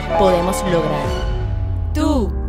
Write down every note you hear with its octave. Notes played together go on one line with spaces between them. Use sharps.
C5 E5 G#5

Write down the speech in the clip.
podemos lograr. Tú